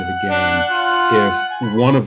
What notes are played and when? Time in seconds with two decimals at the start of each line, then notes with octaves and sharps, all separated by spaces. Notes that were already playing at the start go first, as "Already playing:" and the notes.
Already playing: F#5
0.30 D4
0.70 F4
1.50 G#5
1.63 B5
1.76 B5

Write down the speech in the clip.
of a game. If one of